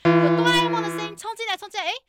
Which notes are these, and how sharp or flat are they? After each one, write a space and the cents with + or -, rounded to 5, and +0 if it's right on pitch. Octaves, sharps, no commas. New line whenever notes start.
E3 +0 F4 -35